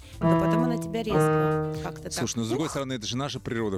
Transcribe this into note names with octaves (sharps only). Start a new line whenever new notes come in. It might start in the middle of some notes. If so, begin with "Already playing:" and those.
E3
D#3